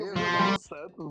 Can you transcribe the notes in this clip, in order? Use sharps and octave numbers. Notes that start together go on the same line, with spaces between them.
F3
G3